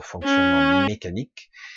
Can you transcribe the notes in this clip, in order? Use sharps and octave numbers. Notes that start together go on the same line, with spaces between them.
C#4